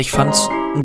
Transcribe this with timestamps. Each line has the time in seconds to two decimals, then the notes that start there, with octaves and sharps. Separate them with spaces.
0.13 D#1 G#3 C4 D#5
0.28 A#5 C6
0.50 C#4 E4 G4 C7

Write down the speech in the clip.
ich fand's ein